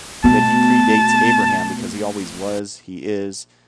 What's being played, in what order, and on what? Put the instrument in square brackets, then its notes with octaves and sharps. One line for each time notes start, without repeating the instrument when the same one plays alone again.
[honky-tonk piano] B2 [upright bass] G3 A3 [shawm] A5